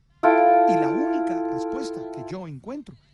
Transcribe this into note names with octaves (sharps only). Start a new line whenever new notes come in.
E4 F4 A4 G5